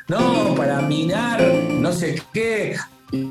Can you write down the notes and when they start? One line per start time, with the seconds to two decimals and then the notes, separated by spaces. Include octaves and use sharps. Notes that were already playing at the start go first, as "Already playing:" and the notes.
0.19 C2 A#2 F3 A3 G4
0.34 D#4
0.79 D4
1.39 A1 A2 F3 A3 C4
1.54 D4
1.70 D4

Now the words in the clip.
No, para minar, no sé qué.